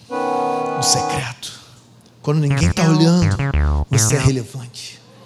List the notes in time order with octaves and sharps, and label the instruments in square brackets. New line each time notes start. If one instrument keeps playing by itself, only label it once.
[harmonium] D#3 B3 C#4 B4
[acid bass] C#3
F2
F#3
G2
C#3
D2
A2
C3